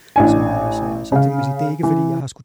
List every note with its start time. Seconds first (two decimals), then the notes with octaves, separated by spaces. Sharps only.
0.16 A1 D4 G#5
1.12 C#3 F5
1.83 E3